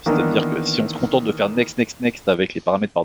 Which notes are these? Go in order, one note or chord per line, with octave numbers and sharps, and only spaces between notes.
D#3 E3 A#3 B3 D4 D#4